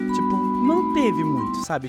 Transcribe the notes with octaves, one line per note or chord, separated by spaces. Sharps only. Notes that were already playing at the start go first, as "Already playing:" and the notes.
Already playing: G3 B3 D4 F#4
B5
A3 C4 D#4 F#4 B5
G3 B3 E4 C6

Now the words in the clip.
Tipo, não teve muito, sabe?